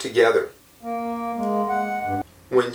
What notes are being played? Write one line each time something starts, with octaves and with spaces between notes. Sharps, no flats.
A#3
G#3
F#5
G2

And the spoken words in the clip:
together. When